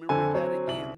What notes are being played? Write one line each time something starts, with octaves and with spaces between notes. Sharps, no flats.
F2 D3 A4 C5 G#5
F#3 C4 C5 C#5
C2 F#7